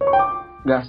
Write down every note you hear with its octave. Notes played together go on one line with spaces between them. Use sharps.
C#5
C#6
G5
D6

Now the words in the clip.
gak